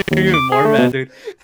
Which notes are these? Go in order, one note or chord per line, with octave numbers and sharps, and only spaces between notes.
D#2
D6
G#4
A3
B2